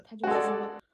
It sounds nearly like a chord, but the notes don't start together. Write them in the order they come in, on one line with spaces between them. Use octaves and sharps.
F#4 G#3 A4 D5